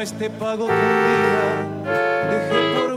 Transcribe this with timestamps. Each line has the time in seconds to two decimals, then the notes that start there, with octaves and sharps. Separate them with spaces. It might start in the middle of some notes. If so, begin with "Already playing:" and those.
0.66 F#4 G4 A4 A#4
1.85 F4 A4 C#5
2.51 E4 G#4